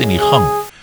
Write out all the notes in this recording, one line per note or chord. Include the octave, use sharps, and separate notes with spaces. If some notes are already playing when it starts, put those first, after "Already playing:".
Already playing: F#2 C#3 G#3
G#4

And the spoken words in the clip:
in die gang.